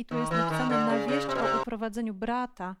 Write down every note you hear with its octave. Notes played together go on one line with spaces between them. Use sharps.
D#3
E3
D#3
D3
C#3
C#3
C3
B2
C3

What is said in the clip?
I tu jest napisane na wieść o uprowadzeniu brata.